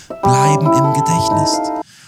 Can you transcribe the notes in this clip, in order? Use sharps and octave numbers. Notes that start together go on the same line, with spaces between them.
E5
G3
C#4
E4
A4
B5
D#4
F5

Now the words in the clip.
bleiben im Gedächtnis.